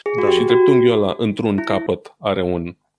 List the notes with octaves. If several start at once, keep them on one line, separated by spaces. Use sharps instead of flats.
G#4
F#4
G4
F#4
E4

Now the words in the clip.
Da, și da. dreptunghiul ăla, într-un capăt, are un